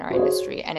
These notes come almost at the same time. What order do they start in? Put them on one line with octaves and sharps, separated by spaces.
F#4 C5 G#4 C#5